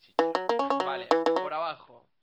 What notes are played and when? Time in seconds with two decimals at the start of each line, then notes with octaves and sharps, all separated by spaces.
0.19 E3
0.35 F#3
0.49 A#3
0.59 C#4
0.70 C#4
0.80 F#3
1.11 E3
1.26 E3
1.36 F#3